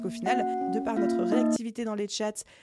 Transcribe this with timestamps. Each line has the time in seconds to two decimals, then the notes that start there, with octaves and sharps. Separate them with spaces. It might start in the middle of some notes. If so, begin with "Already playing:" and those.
Already playing: A#3
0.26 C#4 F#4 F#5
0.61 C#4
0.96 A#3 F4 F5
1.32 A#3 D#4 D#5